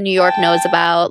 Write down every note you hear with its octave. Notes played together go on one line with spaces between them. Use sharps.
G5 A5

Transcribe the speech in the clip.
New York knows about.